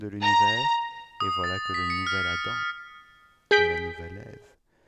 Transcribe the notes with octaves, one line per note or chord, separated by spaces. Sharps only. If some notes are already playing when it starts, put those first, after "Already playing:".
A#5
D#6
A6
B6
C#7
F6
G#4 G6 B6 D7